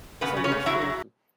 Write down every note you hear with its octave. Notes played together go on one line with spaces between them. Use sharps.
C#3 B3 B4
C#3
C#4 C#5
C#3
F#3 E4 E5
F#3